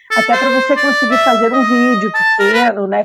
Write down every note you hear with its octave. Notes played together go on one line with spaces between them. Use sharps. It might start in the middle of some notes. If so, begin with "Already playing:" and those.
A4
C5
D5
E5
D#5
A5
A#4
B4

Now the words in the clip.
até para você conseguir fazer um vídeo pequeno, né?